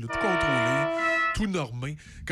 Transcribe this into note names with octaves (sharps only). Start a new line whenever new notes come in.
E4 F#4 A#4 D5
F4 E5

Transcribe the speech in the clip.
là. Tout contrôler, tout normer.